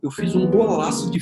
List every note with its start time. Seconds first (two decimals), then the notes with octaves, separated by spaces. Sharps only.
0.18 D#2 G#3
0.35 B3
0.41 E3
0.52 G#3
0.63 D#2
0.70 G#3
0.86 C#3 A#3